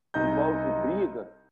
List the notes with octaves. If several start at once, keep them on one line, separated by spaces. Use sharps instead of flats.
C2 D#4 D#5 A#5 G6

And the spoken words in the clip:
envolve briga,